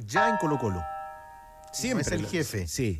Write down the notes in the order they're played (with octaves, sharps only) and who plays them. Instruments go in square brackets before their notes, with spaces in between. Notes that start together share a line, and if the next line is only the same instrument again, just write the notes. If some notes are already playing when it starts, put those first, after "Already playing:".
[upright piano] D#5 G5 A#5 E6 G#6 A6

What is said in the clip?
ya en Colo Colo. Siempre no es el jefe sí.